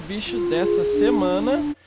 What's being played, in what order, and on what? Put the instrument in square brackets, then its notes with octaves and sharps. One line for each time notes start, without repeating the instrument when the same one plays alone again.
[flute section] F4
G#4
D4
D4